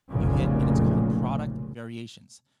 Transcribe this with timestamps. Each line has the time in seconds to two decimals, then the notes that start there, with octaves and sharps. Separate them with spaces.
0.10 F1 B1 A#2 C#3